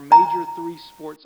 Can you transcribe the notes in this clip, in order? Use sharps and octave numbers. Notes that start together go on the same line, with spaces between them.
A#5